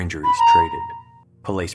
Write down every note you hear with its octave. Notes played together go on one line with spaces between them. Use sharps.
B5
A#5